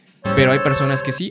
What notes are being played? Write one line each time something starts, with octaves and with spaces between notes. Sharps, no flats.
A2 G3 C#4 A4 C5 C#5